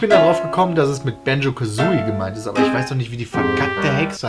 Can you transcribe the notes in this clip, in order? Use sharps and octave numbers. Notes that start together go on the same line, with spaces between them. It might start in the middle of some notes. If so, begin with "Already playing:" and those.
C#4 F4 E5
A3 A4 F5
G#3 C4 G#4
F2 G#2 G4
D#2 G3 C#6 F#6